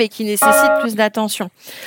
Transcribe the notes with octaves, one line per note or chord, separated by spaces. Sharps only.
C#4 D#5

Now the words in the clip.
et qui nécessite plus d'attention.